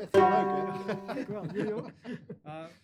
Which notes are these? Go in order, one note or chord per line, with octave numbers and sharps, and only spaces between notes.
G3 F#4